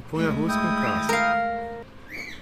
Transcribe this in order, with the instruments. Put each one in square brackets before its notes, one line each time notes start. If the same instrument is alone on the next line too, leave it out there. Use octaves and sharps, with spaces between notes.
[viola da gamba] G#3 A3
[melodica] E4 G5 D#6
[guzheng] A#4 F5